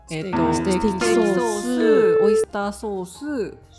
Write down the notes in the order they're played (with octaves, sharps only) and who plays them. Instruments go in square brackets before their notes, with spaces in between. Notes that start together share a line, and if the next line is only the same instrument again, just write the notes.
[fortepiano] E2
F4
[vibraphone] A4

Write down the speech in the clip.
えっ、ー、と、ステーキソース、オイスターソース、